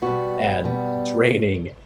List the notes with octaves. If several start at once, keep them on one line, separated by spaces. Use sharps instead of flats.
B2 G3 B3 F#4
B2 G3 B3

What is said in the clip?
and draining